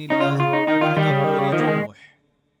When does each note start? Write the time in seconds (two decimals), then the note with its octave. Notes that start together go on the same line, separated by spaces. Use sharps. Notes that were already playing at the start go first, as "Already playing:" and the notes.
0.10 C#3 D#4
0.20 F4
0.40 F4
0.53 D#4
0.67 D#3 D#4
0.81 D#3 F4
0.97 D#3 G3
1.10 C#3
1.24 D#3
1.38 C#3
1.52 D#3 F3
1.60 A#3
1.67 G#3